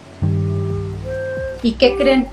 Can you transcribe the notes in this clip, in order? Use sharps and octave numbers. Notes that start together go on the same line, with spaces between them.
G2 D#3 G4
C5
G4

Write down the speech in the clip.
¿Y qué creen?